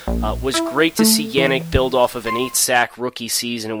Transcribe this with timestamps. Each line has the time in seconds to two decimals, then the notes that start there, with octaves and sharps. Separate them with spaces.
0.08 A#1
0.54 E4
0.99 A3
1.37 E3
2.27 C6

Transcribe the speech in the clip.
Uh, was great to see Yannick build off of an eight sack rookie season in